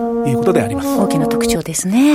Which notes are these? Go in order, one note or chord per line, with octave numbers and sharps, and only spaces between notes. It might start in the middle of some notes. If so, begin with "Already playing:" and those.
Already playing: A#3
C#4
C#4
A#3
C#4
A#3